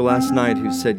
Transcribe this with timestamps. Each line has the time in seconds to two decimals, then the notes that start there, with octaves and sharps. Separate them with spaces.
0.08 C4
0.26 C#4
0.45 C4
0.64 C4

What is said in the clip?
last night who said